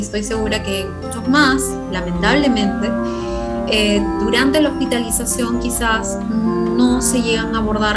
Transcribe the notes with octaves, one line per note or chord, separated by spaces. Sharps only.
C4
F3
G4
D3
C4
F3
G4
C4
F3
F3
G4
C4
A#3
G3
F4
A#2
A#3
G3
E4
C4
G4
G3
E4
C4
A#3
G3
F4
A#2
A#3
G3
A#3
F3
F4
C3
A#3
F3
D4
A3
F3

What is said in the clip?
estoy segura que en muchos más, lamentablemente, eh, durante la hospitalización quizás no se llegan a abordar